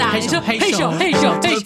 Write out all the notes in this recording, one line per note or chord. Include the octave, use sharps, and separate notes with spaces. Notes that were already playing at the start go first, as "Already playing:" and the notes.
Already playing: G2 E3 A3 C4
G3 D4 A4 C5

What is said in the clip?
啊？黑手黑手黑手，